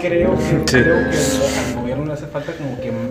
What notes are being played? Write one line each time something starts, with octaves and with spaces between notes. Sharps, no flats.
D#2 D#3 A3 B3
G#2 C4 G6 G#6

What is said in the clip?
creo que, Sí. creo que al, al gobierno le hace falta como que